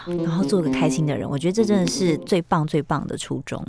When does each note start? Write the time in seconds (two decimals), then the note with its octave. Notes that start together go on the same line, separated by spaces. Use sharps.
0.07 F3
0.18 E3
0.41 C#3
0.65 C3
1.59 A#2
1.71 A#2
1.83 C3
1.96 C#3
2.06 F3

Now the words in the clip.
然后做个开心的人，我觉得这真的是最棒最棒的初衷。